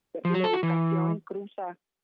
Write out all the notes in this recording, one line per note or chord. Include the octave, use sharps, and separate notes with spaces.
F3
F#3
A4
F#4
E3